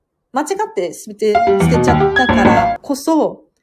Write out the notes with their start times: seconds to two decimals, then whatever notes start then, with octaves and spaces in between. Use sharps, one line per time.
1.35 F5
1.47 G3
1.60 E2
1.74 B2
1.88 D#2
2.00 G4
2.16 G#6
2.29 A#1
2.45 A1
2.57 F5